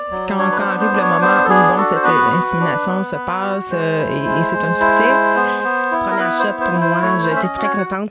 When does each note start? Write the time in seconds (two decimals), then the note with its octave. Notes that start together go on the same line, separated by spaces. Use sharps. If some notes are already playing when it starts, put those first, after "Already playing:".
Already playing: D5
0.11 F#3
0.39 D4 C#5
0.52 B4
0.60 C5
0.66 B3
0.80 C5
0.93 D4 D5
1.01 C#5
1.22 B3 C5
1.44 A4
1.49 D4 G#4
1.77 F#4 A4
1.95 C5
2.04 B3 B4
2.32 F#4
2.60 D4
2.88 B3
3.15 B3
3.43 F#4
3.70 G#3 C5
3.98 E4
4.25 G#3
4.53 G#3
4.80 E4
5.09 G#3
5.36 B3
5.64 B3
5.91 E4
6.11 A#4
6.19 B3 B4
6.39 C5
6.46 E4
6.60 C5
6.74 E4
6.81 C5
7.03 A3 C#5
7.23 C5
7.30 C#4
7.36 E5
7.43 D#5
7.58 F#4
7.64 C#5
7.78 F#5